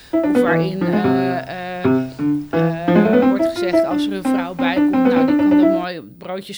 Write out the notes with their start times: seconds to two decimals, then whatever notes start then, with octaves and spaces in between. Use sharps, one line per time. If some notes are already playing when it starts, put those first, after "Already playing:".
0.13 E4
0.23 D4
0.35 B3
0.48 E3
0.81 F3
0.93 G#3
1.04 C3
1.84 C3
2.19 D3
2.53 E3
2.88 F3
2.95 G#3
3.05 A3
3.13 B3
3.22 C4
3.39 E4
3.56 F4
3.73 E4
3.91 D4
4.25 C4
4.59 C4
4.76 D4
4.93 C4
5.05 B3
5.16 C4
5.28 D4
5.39 D4
5.51 D4
5.62 E4